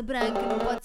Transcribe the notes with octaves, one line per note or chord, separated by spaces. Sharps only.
A3
G3
A3
A#3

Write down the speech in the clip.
Branca, não pode